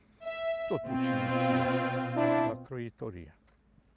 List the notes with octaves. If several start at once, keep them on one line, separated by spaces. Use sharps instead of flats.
E5
B2 C4 F4
D4 E4